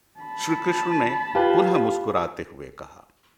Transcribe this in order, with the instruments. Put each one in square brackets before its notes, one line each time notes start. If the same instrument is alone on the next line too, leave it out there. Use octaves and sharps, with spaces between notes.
[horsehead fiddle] A5 B5
[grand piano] F4 G4 B4